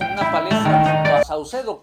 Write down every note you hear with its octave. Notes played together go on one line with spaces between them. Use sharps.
G5
E4
A3
D#3
D#4
D5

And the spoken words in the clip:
en una palestra junto a Saucedo,